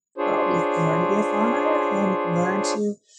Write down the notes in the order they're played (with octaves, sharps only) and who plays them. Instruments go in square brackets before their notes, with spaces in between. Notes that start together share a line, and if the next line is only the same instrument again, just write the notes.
[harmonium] D4 F4 G#4 C5 C#5